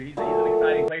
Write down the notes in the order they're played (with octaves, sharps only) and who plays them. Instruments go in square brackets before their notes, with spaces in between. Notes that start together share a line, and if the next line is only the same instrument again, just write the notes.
[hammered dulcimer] A#2 F#3 A3